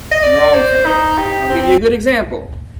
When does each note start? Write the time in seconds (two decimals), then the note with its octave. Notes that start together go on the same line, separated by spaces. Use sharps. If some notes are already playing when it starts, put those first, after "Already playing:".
0.12 D#5
0.23 D5
0.54 C5
0.86 D#4
1.18 G4
1.50 C4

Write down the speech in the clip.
and the wrong things. I'll give you a good example.